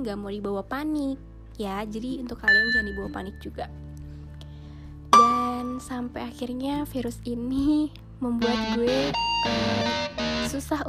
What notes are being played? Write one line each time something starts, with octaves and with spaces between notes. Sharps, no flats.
A6
D6
A3
D#2 G#4
A#5
G#2 D5
D5 A#5
A#3 D#5